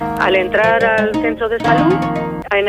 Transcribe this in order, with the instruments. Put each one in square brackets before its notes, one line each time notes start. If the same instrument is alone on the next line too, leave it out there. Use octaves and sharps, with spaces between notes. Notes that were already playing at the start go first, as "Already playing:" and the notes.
Already playing: [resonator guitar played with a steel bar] G#2 D#3 A#3
[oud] F3
G3
G#3
D#4
D#4
[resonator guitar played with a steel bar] F2 D#3 A#3 [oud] C#4
[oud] D#4
C#4
C#4
D#4